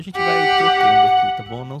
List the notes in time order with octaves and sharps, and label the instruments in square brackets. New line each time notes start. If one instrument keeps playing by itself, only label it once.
[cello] G4 [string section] F#5